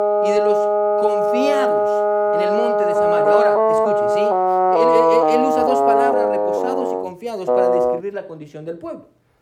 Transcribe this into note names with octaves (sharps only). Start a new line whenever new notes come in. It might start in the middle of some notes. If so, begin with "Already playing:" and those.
Already playing: G#3
G#3
G#3
A3
G#3
F#3
E3
D#3
C#3
G#2
F#2
B2